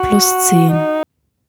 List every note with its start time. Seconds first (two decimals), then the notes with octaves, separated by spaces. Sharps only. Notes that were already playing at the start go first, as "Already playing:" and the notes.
Already playing: F#4
0.71 D#4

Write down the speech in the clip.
plus 10.